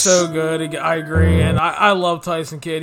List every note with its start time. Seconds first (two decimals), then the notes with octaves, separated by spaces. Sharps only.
0.18 E4
0.75 G6
0.94 G#6
1.14 F2
1.37 B2